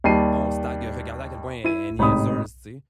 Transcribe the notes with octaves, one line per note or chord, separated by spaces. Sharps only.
D#2 G3 D5 A5 C7 D#7
E4 D#7
A1 G#2 C3 B5 D#6